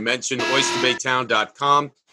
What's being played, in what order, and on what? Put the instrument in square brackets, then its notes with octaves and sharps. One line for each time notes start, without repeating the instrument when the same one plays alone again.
[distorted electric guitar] F4 E5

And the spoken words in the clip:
mentioned oysterbaytown.com